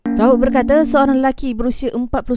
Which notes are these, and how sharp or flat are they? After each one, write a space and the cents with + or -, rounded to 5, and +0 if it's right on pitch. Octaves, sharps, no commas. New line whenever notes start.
A#3 +0 C#4 +40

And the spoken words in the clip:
Raut berkata seorang lelaki berusia 41